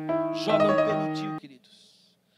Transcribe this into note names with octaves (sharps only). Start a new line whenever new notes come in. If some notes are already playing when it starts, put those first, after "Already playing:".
Already playing: D#3
E4
D#3 E5
D#5
C#5
D#5
D#3